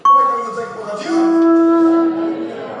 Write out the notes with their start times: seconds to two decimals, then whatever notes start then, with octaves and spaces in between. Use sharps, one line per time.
0.05 C#6
1.06 E4